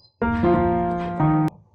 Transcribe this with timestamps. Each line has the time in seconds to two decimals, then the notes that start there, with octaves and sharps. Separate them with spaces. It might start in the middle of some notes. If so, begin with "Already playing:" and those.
0.22 A#3 A#4
0.43 F3 F4
0.54 F3 F4
1.19 D#3 D#4